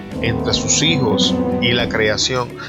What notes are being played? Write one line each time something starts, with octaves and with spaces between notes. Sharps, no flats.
D#2 D#3 A3 B3 C4
F2 F#3 G3 B3 C4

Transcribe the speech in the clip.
entre sus hijos y la creación.